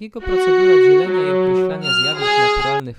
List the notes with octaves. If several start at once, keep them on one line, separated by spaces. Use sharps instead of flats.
F#4
F#3
F6
G#4